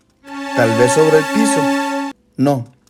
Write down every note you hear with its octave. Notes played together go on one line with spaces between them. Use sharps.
C#4 A5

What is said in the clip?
Tal vez sobre el piso. No,